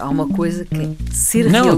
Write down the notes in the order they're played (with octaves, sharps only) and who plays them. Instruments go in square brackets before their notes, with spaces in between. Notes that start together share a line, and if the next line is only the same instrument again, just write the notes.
[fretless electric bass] C#4
G3
D#3
A#1
F3